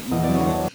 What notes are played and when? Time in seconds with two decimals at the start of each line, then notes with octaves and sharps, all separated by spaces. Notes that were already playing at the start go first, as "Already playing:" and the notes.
0.11 E2 D#5
0.23 F#3 D5
0.35 C#5
0.45 F#3 D4 D5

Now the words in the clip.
Y no,